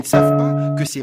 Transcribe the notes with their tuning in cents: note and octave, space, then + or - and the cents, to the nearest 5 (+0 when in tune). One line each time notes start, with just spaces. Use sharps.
D3 -35 E5 -45